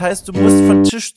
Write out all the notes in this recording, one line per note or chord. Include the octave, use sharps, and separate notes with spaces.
G2